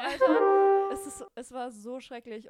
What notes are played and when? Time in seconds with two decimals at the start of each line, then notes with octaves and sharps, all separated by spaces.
0.21 C5
0.28 D#4
0.34 A#4
0.40 G4